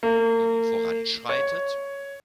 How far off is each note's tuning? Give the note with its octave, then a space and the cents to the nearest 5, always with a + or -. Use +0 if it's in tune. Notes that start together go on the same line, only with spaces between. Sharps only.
A#3 -35
C#5 +5